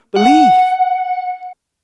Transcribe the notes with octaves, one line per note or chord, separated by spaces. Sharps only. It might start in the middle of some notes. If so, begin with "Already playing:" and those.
F#5